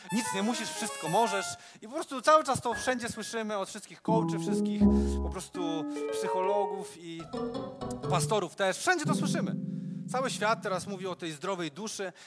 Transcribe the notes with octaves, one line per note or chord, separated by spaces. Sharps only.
A5
B4
E4
D#4
G#4
C#5
A5
F5
G#6
E3
G#3
C#2
D4
A4
C#5
A#5
G#4
E5
B3 A#4 D5
F#3 G3 C4
B2 G3 F#4
C2 D3 C#6
D3 D#3 F3 G3 B3 C4